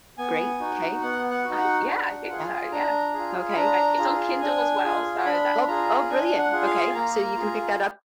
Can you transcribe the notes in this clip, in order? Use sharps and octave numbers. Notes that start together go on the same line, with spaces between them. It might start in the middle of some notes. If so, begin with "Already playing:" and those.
B3 G#5
D#4 F#4
B3 F#5
F#5
D#4 F#4
F#5
D4
F4 G#4
D4 A#5
F4 G#4
B5
D4 A#5
F4 G#4
D4 G#5
F4 G#4
D4 B5
F4 G#4 A#5
D4 G#5
F#5
F4 G#4
F5
A#3 A#5
F4 G#4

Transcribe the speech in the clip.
Great. Okay. I, yeah i think yeah. so yeah. Okay. And it's on kindle as well so that's oh, oh brilliant. okay so you can pick that up.